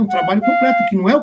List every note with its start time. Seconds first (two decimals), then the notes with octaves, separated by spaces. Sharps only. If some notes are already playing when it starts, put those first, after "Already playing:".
0.09 F#5
0.41 F5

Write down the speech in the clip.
um trabalho completo, que não é o